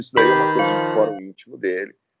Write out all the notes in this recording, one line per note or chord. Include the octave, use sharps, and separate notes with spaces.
D#3 G4 B4 B5 G6
F3 C5 F5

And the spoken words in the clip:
isso daí é uma coisa de fórum íntimo dele